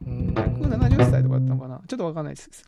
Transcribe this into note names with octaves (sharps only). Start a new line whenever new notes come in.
E2
F2
F#2
G#2
A2
A#2
G#2
A2
A#2
A2
B2
C3